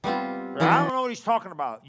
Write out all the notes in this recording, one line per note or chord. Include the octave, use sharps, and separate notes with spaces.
G3 B3 C4 F4
E3 F3 E4 F#4 D5 D#5